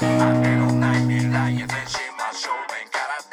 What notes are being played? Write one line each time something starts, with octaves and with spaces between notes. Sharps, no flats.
B2 B3 D#4 D#5